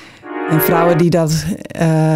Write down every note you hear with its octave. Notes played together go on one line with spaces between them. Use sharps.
D4 D#4 F4 F#4 G#4 A#4